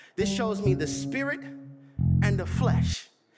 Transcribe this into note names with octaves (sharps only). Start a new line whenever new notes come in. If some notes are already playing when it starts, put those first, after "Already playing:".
G3
C#3
F1
E1